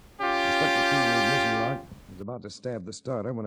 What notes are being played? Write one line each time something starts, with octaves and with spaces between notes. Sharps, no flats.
C#4 F4 G4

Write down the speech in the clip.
I stuck the key in the ignition lock, was about to stab the starter when